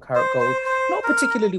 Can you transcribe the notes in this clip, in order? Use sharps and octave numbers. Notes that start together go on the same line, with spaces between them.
C5
C5
C5
A#4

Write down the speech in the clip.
karat gold. Not particularly